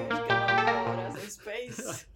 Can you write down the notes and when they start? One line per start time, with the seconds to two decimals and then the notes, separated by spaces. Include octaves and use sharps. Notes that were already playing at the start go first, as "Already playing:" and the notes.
Already playing: A#2
0.10 A#3
0.29 A#2 G4
0.48 A#2 G4
0.58 A4
0.67 A#3 A#4
0.86 A#2